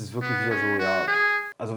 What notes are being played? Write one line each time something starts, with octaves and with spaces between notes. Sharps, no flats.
B3
C#4
F#4
G#4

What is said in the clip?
es wirklich wieder so, ja, also